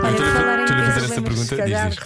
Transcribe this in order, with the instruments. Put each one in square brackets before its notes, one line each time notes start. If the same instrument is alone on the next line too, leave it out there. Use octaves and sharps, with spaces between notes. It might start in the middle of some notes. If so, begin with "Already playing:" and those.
Already playing: [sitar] G3
[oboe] C#4
C#4